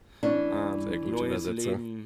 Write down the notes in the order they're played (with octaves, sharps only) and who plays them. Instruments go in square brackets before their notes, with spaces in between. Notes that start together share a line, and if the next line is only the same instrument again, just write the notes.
[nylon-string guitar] E3 C#4 D4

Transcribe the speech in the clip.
Ähm, Sehr gute neues Übersetzung.